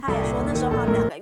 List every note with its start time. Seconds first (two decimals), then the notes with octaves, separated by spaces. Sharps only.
0.08 C2 A4
0.23 A#2
0.40 D#2
0.55 D#3
0.71 A#1 A4
0.88 A2 A#4